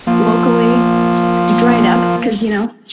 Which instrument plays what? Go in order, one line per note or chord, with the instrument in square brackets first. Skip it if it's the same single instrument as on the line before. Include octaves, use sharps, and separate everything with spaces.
[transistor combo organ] F3 [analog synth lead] A#3